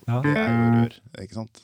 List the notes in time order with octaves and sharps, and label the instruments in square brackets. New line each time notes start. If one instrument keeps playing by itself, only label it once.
[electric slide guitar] D3
A3
A#2